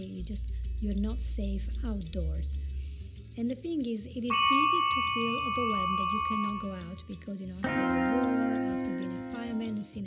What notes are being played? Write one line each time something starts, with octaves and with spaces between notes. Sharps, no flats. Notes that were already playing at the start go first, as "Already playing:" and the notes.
A#1
C#2
C#6 D6 C#7 D#7 F#7
C4 D#4 F4